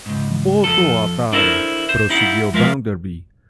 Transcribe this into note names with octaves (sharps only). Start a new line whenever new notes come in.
C#2 G#2
F2 F4 A4
D4 E4 A4 A#4 C5
C5
B3 D#4 E4 G4 F5 F#5
F3 G#3 F4 A#4 E5 F5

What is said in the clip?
Voto a tal, prosiguió Bounderby,